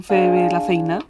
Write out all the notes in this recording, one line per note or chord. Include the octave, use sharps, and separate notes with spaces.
D4 G#4 C5 F5
F5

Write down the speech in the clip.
fer bé la feina?